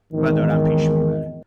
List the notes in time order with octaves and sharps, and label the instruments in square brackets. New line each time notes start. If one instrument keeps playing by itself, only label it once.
[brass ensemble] G#1 E2 D#3